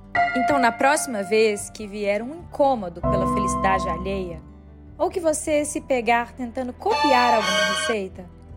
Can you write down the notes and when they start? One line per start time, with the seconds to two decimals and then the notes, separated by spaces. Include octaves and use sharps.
0.15 F5 B6
3.03 C2 D#3 B3 E5 C6
6.89 D5 A5
7.40 D#5 C#6 F#6 G6